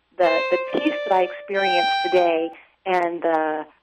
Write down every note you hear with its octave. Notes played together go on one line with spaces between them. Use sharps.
C5
D5
G5